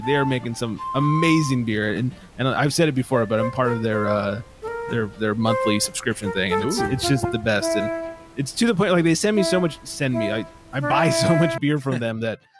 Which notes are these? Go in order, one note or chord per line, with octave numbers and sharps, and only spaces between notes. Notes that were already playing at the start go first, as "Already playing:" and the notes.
A5
C6
D5
C5
A#4
C5
A4
A#4
C5
A#4
A4
G4
F4
F4
E4
E4
E4
D4
E4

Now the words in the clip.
They are making some amazing beer, and and I've said it before, but I'm part of their uh their their monthly subscription thing, and it's Ooh. it's just the best. And it's to the point like they send me so much. Send me. I I buy so much beer from them that